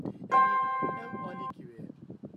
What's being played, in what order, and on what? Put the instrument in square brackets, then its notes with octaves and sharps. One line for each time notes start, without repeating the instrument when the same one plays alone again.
[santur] C5 G5